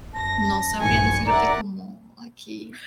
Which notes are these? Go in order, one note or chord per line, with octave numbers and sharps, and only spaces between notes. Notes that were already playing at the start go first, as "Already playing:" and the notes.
F#2 A5 A#6
A#1 G2 G#5 C#7
A#4 D5 E5 F#5 A#5